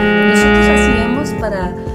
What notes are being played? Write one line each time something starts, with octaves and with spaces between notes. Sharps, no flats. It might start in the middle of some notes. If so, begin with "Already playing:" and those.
Already playing: G#3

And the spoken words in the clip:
Nosotros hacíamos para,